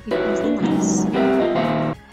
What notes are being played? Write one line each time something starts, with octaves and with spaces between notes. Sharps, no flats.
E4 F#4 B4 C#5
D4
C#2 F#2 F#3 B3 D#4
G3 B3 C4 E4 A#4 E5
F4 D#5
A#2 D#3 C5 E5 F5 C6